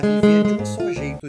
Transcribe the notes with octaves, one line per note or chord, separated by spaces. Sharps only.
G#3
G#3
G#3
G#2
F4
D2